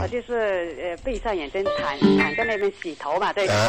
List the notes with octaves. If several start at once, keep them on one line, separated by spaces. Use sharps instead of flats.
D5
D3 G3
A#6 C7 D7 E7
A6